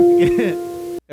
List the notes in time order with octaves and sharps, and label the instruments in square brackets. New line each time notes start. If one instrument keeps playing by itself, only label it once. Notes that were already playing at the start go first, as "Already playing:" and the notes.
Already playing: [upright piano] F4